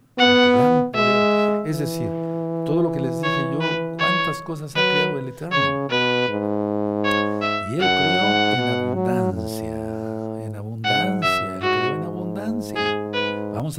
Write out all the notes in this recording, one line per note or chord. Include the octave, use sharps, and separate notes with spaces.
B3 F#5
G#3 E5
E3
C#5
B4
C#5
F#3 B4
C#3 C#5
B2 B4
G#2
C#5
E5
F#2 F#5
G#2
B2
F#3
A2
G#2 F#5
F#2 E5
G#2 F#4
G#4
B4